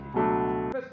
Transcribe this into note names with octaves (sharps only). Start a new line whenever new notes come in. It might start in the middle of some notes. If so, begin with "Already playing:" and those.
Already playing: C#2
B2 F#3 A3 D4